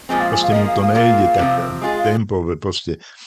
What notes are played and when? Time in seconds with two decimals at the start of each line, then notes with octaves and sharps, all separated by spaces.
0.09 A#2 F3 G#3 C4 G#5
0.20 F5
0.31 G#5
0.42 F5
0.51 F3 A#3 G#4 D#5
0.66 F5
0.81 F5
0.95 A#2 A#3 F4 G#4 F5
1.39 C3 F3 C4
1.81 G#3 F4 G#4 G#5
1.97 F5